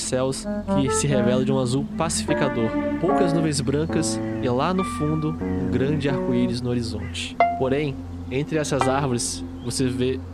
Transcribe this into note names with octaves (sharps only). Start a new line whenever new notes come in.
G#3
G3
A4
G#3
D4 F4 D5
C#4 G#4 F5
A2
D6
F#2
F#3
F5
G4